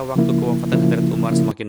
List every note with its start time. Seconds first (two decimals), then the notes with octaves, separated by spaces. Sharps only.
0.16 C#3 F3 A#3 E4
0.73 C#3 F3 A#3 E4
1.30 C#3 F3 A#3 E4